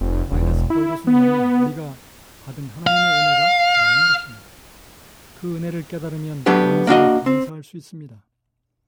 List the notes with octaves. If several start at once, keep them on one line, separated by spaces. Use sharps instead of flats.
F1
E1
E4
B3
F5
F#3 A3 B3 D4 G4
A#3 D4 F#4 D#5
C4